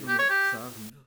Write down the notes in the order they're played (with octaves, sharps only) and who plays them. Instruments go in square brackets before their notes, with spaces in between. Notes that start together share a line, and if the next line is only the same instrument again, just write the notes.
[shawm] G4
C#5
G4